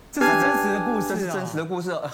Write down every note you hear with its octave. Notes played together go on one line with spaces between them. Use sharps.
D4 G4 B4 G#5 F6 G#6